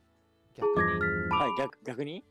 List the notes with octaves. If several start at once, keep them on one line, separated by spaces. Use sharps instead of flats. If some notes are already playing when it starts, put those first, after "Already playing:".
E4 G#4 A5
E2 G2 F3 D#5 D6 G#6 A#6
F6 A6 B6
A5 B5 D6 E6 D7 F7